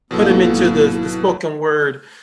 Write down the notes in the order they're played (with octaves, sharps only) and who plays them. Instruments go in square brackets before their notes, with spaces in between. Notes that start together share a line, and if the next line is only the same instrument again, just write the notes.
[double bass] G#1 [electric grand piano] B2 F#3 A4 [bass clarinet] A#3 [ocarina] E4